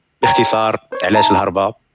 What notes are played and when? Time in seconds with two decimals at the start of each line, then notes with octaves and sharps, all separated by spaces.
0.23 C#5 G5 A#5
0.92 C5 C#5
1.13 D#4 E5 A5 A#5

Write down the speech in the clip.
باختصار علاش الهربة؟